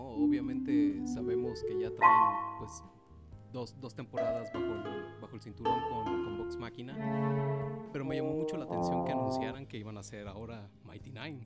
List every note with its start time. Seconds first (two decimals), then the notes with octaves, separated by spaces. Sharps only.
0.15 D4
0.40 C4
0.66 D4
0.95 B3
1.18 F#4
1.43 A4
1.66 F#4
2.01 E4 F5 A5 C6 C#6
4.17 E5
4.54 F4
4.85 G#4
5.65 A4
6.06 F4
6.92 C#3 A3
8.04 D#3
8.68 F2
9.03 C3